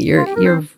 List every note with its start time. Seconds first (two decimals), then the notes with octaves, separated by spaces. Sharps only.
0.16 F4
0.25 G4
0.35 A#4
0.42 F3 C4 D#4 C5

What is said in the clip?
You're you're